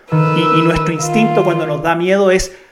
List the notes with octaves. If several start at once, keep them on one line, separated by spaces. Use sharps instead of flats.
D#3 B4 E6
F4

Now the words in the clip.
Y, nuestro instinto cuando nos da miedo es